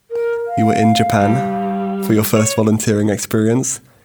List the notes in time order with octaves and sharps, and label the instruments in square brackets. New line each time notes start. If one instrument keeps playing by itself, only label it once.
[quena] A#4
F5
[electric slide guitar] G3
C#5